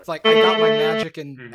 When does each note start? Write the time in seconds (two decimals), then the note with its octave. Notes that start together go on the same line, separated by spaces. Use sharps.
0.25 A3
0.35 A3
0.47 A3
0.57 A3